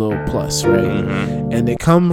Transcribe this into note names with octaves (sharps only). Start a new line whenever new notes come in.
D2
B2 G3 A#3 F4 A#4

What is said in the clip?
old plus right mm-hmm. and they come